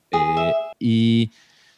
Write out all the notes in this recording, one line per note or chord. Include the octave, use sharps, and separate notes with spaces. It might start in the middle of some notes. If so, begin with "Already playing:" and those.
G#4
E5